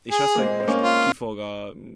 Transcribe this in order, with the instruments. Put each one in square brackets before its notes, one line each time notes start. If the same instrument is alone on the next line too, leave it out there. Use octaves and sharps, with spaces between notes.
[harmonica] G#4
[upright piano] A#3
G#3 C4
C4
A#3 C#4
[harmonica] F4